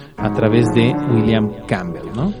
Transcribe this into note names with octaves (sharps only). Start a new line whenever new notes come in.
G#2
G#3
D#3
F3
D3
D3
G#3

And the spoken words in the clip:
a través de William Campbell, ¿no?